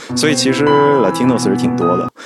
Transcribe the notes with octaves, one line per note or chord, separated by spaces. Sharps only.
B2
C4
E4
E3 B5
C4
E3
B2
B3
B2
C3 D#6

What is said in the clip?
所以其实 Latinos 是挺多的。